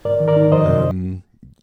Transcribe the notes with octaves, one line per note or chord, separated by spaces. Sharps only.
G#2 A#4 D5
D#3
A#4 D5
D#4
F2 C5 D#5
C3